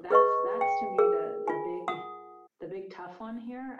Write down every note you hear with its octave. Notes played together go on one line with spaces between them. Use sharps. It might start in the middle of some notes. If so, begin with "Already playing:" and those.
G#4 B4 D#5 C#6
G5
G#4 A#4
F4 G#5
F#5 D#6